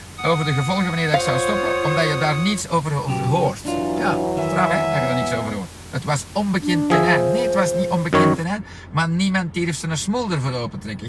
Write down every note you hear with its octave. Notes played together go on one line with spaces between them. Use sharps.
F#5 D#6
F4 C5 C#5 F5
C#3 F#3 G4
E3 F#3 D4 D#4 F4
D#3 E5 G#5
B3
D4
F3 G#4 E5
C5
F#2 D#3 C#5